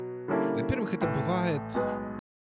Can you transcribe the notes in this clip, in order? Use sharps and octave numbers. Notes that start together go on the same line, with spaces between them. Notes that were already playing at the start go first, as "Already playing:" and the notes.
Already playing: B2 F#3 B3
D3 G3 A#3 C#4 E4
A1 A2 E3
B1 B2 G#3 B3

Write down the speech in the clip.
Во-первых, это бывает